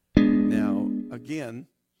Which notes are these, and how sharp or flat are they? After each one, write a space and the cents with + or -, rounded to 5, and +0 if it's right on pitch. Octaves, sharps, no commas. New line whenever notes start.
G#3 +0 B3 +0 D4 +0